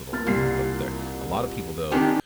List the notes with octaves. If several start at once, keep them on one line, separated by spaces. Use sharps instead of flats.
A#3 F6 A6
C2 A#2 C7
D#3 C4 D4 D#4 G4 G#5